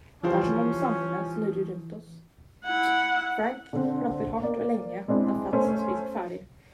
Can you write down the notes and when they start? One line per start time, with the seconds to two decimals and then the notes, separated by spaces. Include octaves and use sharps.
0.23 C#3 E3 F3 G3 C#4 F4 G4 C5
2.65 E4 F#5
3.73 D3 C4
4.42 A#3 D5
5.08 G#3 C4 D4 E4
5.53 A3 C#4 C5